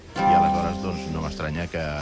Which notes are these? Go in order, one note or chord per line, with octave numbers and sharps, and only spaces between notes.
G3 C4 F4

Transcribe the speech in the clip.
i aleshores doncs, no m'estranya que